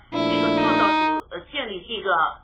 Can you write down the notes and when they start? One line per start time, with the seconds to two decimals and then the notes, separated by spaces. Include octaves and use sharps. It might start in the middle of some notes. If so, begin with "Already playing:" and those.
0.13 A#2 F3 A3 D4 E4
0.58 D#4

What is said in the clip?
这个创造主呃建立这个